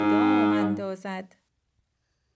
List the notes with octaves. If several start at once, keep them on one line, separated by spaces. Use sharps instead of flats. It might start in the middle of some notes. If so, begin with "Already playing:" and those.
Already playing: G#2